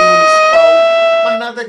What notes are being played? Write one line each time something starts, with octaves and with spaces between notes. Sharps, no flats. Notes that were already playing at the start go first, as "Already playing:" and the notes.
Already playing: D#5
E5